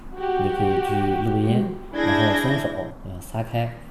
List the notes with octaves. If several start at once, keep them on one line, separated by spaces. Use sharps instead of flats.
F#4 G4
D4 E4 G#4 G6 G#6 A#6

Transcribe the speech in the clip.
你就可以去录音，然后松手呃撒开，